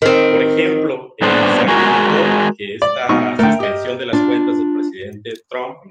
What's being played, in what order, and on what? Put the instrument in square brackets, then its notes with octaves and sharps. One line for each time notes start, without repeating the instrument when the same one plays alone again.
[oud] D#3 C4
[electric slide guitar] G2 A#2 B3 D4 C5 D5
G#3 F#4 G#4 A#4
[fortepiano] D5
B2 D#4 C#6
[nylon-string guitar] D3 A3 [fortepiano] A#4 G5
[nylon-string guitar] G4 D#5
D4 F4